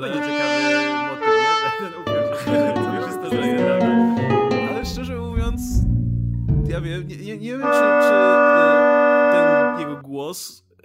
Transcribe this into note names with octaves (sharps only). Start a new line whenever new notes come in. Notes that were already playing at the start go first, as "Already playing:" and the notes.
D4
A4
D5
D4
F#4
B3
F#3
A#3
C3
G#4
C4
F2
B3
A#1 F#2
D3 D#4
B3 D4